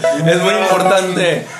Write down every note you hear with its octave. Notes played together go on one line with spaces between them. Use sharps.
B4 E5
A5
C#5 F#5
C#5 F#5